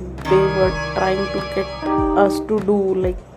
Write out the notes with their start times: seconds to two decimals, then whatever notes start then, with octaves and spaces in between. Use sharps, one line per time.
0.25 D#3 C#5 D5 E5 G#5
1.82 D#4 G4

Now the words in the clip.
they were trying to get us to do like